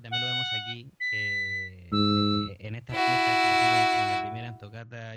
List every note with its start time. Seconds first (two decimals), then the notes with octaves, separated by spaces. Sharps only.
0.11 F#5
1.00 B6
1.92 G#2 E6
2.93 E4 F#4